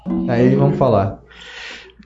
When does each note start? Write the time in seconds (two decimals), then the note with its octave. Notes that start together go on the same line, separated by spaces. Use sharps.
0.06 F#3 A#3 B3 E4
0.38 G3 G#3 C5
0.56 F4 F#4